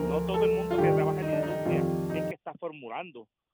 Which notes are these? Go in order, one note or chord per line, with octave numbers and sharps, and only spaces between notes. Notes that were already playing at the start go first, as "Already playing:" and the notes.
Already playing: D2 D3 F3 A#4
A4
F4
G2 D#3 G3 G4
D#4
D4
D#4
F2 D#3 G3 F4
D#4